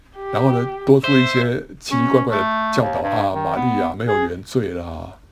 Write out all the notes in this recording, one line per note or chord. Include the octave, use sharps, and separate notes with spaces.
G4
C5 E5
C#4
A3
D#2
G2
D#3
B3
G#4